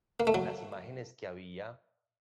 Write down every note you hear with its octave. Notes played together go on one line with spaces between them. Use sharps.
A#3
A3
F#3